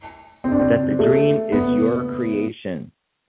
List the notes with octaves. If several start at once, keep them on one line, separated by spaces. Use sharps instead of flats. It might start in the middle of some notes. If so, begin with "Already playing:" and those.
C4
D4
C4
A3
B3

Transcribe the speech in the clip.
that the dream is your creation.